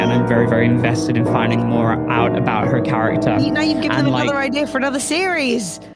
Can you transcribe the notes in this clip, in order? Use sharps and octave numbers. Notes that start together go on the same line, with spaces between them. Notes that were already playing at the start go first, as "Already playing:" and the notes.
Already playing: A#1 A#2 F#3 A#4
B4
G#1 F#2 D#3 B4
B4
G#1 G#2 E3
C#5
A#1 A#2 F#3 B4
B4
E1 D#2 D#3
A#1 A#2 F#3
G#1 G#2 E3 C#5
A#1 G#2 E3 E5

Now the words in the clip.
And Mm. I'm very, very invested in finding more out about her character. You- now you've given and, them like- another idea for another series.